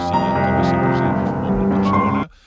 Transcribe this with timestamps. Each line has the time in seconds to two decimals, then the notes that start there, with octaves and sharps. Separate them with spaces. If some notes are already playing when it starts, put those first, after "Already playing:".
Already playing: F2
0.13 C2 A#5
0.35 C2
0.58 F3
0.81 C3
1.03 G1
1.26 G1
1.48 G3
1.71 G2
1.85 C#6
1.93 C#2 C6